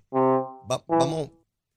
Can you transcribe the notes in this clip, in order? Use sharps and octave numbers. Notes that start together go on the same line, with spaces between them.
C3
E3